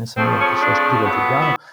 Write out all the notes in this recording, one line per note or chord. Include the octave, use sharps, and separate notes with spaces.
F2 C#3 F3 A3 C4
C#4
D4
A#2 F#3 B3
E4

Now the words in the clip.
Jaz sem ne vem, prišel študirati v Ljubljano